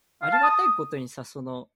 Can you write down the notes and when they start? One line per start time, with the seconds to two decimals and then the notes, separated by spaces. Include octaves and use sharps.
0.22 F5
0.33 A5
0.43 D#6